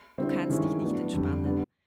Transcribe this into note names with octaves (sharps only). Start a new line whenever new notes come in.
D3 G3 C4 E4
G2 D#3 G#3 C#4 E4
A2 F#3 B3 D4
F2 D3 G3
D3 G3 B3